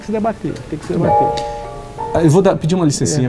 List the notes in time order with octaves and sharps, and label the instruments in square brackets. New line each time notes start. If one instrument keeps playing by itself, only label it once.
[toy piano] B4
[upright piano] A#4 C5 D5 [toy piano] E5 F5 G#5
[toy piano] G#4 F5
[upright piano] A#4 A5 A#5